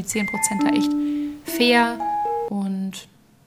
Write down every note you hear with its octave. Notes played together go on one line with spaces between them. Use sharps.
C7
A5
D4
E4
G#5
A#4